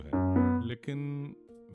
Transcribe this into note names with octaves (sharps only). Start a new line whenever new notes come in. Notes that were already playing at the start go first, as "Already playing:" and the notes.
F#2
B3